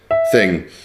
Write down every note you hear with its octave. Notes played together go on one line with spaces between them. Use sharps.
E5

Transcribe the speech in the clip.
thing